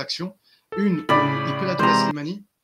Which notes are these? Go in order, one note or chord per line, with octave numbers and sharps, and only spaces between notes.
A4
A2 C#3 D5 B5
C3 E3 G#3 C5 A#5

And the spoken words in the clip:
actions. Une où il peut la donner à Slimani,